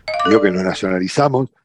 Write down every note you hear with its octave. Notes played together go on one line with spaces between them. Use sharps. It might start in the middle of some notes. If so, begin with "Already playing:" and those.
D#5
F5
D6
A4
D5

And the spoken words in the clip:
y yo, que nos nacionalizamos,